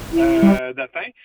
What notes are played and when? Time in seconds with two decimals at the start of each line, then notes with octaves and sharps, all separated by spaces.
0.12 E4
0.43 G3